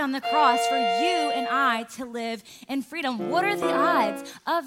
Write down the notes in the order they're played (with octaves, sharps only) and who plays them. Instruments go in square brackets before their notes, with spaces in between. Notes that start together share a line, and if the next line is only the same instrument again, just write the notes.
[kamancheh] A#4 F5
[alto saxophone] D3 [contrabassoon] F3
[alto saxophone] C#4 [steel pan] E4 B4 D6 [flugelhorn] E5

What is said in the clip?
on the cross for you and I to live in freedom? What are the odds of